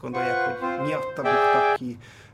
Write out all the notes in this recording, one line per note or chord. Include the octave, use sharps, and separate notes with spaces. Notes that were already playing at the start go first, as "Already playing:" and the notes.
F4 B4 C5 F#5 C#6
C4 F4 C5
C5
G#4 D5 E5 G5